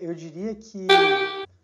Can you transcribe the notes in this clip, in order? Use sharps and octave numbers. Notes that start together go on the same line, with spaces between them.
G4